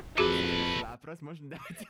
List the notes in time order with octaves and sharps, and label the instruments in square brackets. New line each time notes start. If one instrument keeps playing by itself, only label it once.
[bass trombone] F2 [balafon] F#4 G#4 [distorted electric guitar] A4 B4